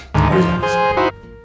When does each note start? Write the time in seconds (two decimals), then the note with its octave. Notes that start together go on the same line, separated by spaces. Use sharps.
0.14 D2 G#2 D#3
0.32 F3
0.63 G#4 C5
0.97 D#4 E4 F#4 C5